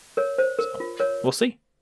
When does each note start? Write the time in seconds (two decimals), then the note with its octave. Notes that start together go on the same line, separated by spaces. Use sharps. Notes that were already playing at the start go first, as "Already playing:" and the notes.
0.17 A#4 C#5
0.38 C5
0.59 A#4
0.80 F4
1.00 A#4 C#5